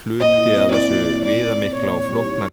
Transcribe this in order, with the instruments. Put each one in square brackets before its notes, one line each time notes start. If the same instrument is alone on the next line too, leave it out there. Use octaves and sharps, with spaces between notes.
[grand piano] A#2 [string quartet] D#5
[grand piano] E4
C4
[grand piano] E4 [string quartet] D5
[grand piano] A#2
E4
[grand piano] A#2 [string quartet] D5
[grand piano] C4
C4
[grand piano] A#2 [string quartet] C#5
[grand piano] A#2
G3
D#4